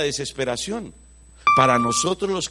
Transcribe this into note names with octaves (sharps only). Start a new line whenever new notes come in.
D6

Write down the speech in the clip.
desesperación. Para nosotros los